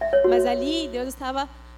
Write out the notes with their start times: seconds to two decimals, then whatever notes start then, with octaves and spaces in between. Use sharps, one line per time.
0.01 E5
0.13 C#5
0.24 F#4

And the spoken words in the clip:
Mas ali Deus estava